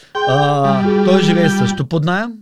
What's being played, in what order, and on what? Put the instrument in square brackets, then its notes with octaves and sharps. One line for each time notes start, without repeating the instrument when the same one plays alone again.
[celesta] G#4 C6 [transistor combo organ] G5
[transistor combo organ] G3
[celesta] F4 F#4 G#4
F4 G6 G7